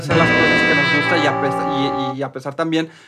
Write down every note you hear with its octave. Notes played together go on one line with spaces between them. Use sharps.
A#1 F2 G#2 B2 E4 B4
C#4 G4